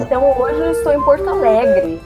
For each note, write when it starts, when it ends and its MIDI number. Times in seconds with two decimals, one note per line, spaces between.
0.12 0.40 79
0.42 0.91 70
0.97 1.11 84
1.17 1.54 67
1.62 1.77 73